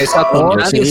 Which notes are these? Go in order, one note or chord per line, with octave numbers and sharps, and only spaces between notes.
E5 B5 C#6 D6